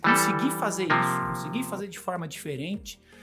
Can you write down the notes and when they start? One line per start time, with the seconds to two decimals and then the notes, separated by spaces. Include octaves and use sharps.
0.04 E3 G3 A4
0.90 C3 F3 A#3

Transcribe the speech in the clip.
conseguir fazer isso, conseguir fazer de forma diferente.